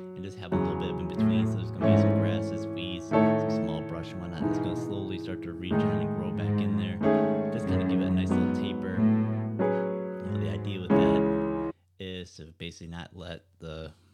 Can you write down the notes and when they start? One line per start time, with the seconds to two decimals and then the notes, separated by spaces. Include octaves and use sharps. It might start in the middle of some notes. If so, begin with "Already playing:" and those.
Already playing: F#3
0.52 E2 C#3 F#3
1.16 A2
1.81 G#2 E3 A3 C#4
3.11 A2 D#3 A3 E4 A4 C#5
4.40 G#2 B2 E3 G#3 D#4
5.70 A2 D#3 G#3 D#4
6.36 G#2
7.01 G#2 D#3 A3 C#4 G#4
7.65 F#2
8.29 G#2 F#3 B3
8.95 A2
9.59 F#3 C#4 G#4 B4
10.24 G#2
10.90 C#2 C#3 E3 G#3 C#4